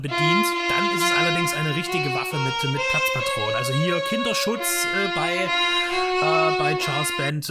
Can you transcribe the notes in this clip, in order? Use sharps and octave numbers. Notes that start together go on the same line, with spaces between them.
F4
F4
F4
F4
F#4
A#4
C5
C#5
F4
F4
F#4
F4